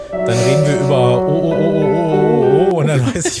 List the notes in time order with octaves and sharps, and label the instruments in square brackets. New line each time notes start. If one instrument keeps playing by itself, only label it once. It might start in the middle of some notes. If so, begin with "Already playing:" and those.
Already playing: [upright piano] D5
[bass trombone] F#3 [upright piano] E5
[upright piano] D5
[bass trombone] F#3
[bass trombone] G3 [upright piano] B4
[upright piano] A4
F#4
G4